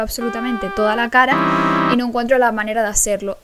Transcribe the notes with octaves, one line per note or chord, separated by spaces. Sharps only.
G4
E3 G3 C4 C#4 D#4 E4